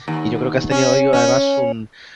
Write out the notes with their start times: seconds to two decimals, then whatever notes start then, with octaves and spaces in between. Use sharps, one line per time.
0.08 D#2
0.71 C#4
1.13 C#4